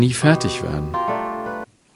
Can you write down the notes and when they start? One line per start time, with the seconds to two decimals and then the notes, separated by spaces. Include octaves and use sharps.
0.22 B2 G4
0.94 F4 G4 A#4
1.08 A3 D4 A#4
1.46 B4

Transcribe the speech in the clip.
nie fertig werden.